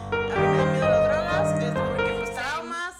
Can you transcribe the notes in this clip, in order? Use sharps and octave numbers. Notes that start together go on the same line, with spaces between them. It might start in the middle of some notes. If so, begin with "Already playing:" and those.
Already playing: G1
A#4
G2 D#3 G4
C5
G1 D#5
G2 D#3 D#5
G1 C5
A#4